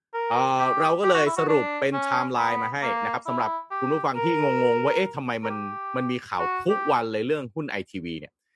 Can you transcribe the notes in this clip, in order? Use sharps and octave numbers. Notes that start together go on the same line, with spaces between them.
A#4
G4
G4
F#4
E4
F#4
D4
C#4
B3
A#3
E4
G4
A#4
A#4
G4
F#4
G4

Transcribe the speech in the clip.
เอ่อเราก็เลยสรุปเป็นไทม์ไลน์มาให้นะครับสำหรับคุณผู้ฟังที่งงๆ ว่าเอ๊ะทำไมมันมันมีข่าวทุกวันเลยเรื่องหุ้นไอทีวีเนี่ย